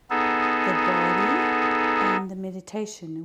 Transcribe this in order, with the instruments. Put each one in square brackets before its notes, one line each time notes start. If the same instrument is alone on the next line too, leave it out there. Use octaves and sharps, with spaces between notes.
[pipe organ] B3 D#4 G#4 A4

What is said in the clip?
the body and the meditation.